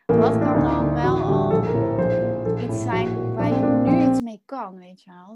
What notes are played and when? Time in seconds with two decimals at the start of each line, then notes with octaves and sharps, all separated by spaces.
0.09 A1 A#3
0.18 A3
0.25 A#3
0.33 A2
0.41 D4
0.55 D2 D#4
0.68 D4
0.80 D3
1.03 A1 F#4
1.27 G2 D3 G4
1.51 A#1 A4
1.67 A#4
1.74 A2
1.82 C5
1.98 A#1 C5
2.21 A#2
2.45 A#1 A4
2.69 A2
2.92 A#1 F#4
3.16 A#2
3.39 A#1 D4
3.51 C4
3.63 A#2 D4
3.87 A#1 C4